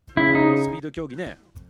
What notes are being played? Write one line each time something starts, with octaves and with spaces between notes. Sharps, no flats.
C#3 E4
D#4